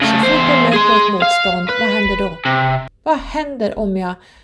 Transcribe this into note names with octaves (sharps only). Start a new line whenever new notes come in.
C#3 A3
E2 C5
G#4 C6
F5
B4
C3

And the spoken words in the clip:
Så fort jag möter ett motstånd, vad händer då? Vad händer om jag